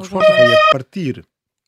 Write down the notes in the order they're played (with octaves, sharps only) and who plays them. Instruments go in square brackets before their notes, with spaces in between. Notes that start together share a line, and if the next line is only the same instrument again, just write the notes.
[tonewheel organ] D#5